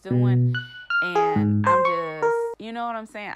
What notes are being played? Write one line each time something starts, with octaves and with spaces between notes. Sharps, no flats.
B2
F#6
F6
G#4
G#2
C5
C#6
A#4